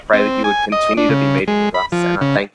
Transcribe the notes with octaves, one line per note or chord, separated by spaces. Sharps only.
C4
G#5
D#5
D4
C#3
G#3
B5
F3
C#3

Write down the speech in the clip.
pray that you would continue to be meeting with us, and I thank